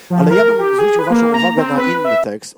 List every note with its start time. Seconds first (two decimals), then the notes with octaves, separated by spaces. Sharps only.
0.10 F3
0.31 A#4
0.59 G4
0.78 G#4
0.99 B4
1.10 A#3
1.34 A#5
1.57 C4
1.78 B4
2.04 E5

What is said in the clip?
Ale ja bym zwrócił Waszą uwagę na inny tekst.